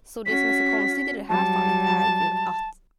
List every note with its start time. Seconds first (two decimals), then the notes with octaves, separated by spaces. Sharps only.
0.26 C#4 F#4 B6
1.29 F#3 G3 A5